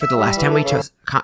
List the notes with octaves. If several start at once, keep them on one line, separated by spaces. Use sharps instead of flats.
E5
G3
E3
A4
C#3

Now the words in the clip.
for the last time we